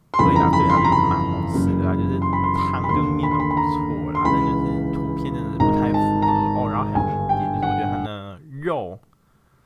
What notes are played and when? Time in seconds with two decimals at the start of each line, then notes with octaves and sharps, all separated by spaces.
0.14 C6
0.19 G1 F2 C#3 E3 B5
0.36 A#5
0.53 B5
0.70 C6
0.77 B5
0.85 A#5
0.92 B5
1.54 F#1 F#2 C#3 E3
2.22 C6
2.33 B5
2.44 C6
2.56 C6
2.84 B5
2.89 D#2 D3 C6
3.23 B5
3.31 C6
3.40 B5
3.51 B5
3.57 A#5
4.15 C6
4.25 C#2 C#3 E3 B5
5.60 G#1 G#2 D#3 A#5
5.94 A5
6.22 A#5
6.28 A5
6.95 G1 G2 D3 G#5
7.29 G5
7.63 F#5